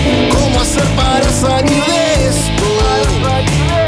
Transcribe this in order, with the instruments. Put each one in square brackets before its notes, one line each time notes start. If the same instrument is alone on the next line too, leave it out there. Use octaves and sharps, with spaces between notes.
[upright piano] B2 B3 F4 [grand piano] D4
[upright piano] E2 B2 B3 D4 F4
[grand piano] D4
[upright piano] E3 A3 D4 F4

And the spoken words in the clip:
cómo hacer para salir de esto.